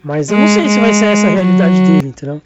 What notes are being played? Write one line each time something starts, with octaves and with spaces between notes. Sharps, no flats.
G#3
G#3
F#3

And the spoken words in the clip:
Mas eu não sei se vai ser essa a realidade dele, entendeu?